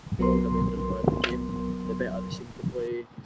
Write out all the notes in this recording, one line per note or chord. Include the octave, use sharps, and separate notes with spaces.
B1 F#3 B3 A#4 C6